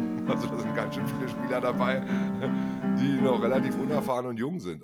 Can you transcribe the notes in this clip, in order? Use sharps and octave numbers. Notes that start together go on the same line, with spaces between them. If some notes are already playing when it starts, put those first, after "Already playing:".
Already playing: F#3 A#3 D#4
D3 F3 A3 C#4
D3 F3 A3 C#4
D3 F3 A3 C#4
D3 F3 A3 C#4
C3 E3 G3 C4 E4
C3 E3 G3 C4 E4
C3 E3 G3 C4 E4
C3 E3 G3 C4 E4
A#2 F3 G#3 C4 D#4
A#2 F3 G#3 C4 D#4
A#2 F3 G#3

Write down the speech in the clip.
also da sind ganz schön viele Spieler dabei, die noch relativ unerfahren und jung sind.